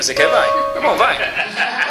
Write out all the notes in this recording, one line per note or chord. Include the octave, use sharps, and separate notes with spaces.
D#4 C#5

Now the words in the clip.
Você quer? Vai. Tá bom, vai.